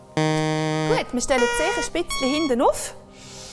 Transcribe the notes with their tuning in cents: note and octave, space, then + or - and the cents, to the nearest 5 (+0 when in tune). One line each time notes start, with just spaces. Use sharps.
D#3 +0
A#4 +40
C#6 +0